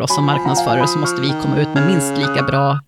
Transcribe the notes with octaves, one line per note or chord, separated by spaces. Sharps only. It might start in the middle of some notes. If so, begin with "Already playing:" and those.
F#3 G#5 B5
F3
G#5 B5
F#5 A#5
F5 G#5
F5 G#5
B5 D#6
C#6 F6
D#3
C#3 F6 G#6
D#6 F#6
C#6 F6
D#6 F#6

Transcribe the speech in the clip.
oss som marknadsförare så måste vi komma ut med minst lika bra